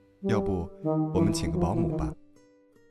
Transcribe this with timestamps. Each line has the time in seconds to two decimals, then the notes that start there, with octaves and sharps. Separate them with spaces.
0.22 G3
0.83 D#3
1.13 E3
1.43 E3
1.54 F#3
1.58 F3
1.73 E3
1.88 D#3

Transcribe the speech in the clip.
要不我们请个保姆吧。